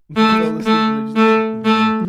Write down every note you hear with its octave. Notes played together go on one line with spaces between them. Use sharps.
A3
A3
A3
A3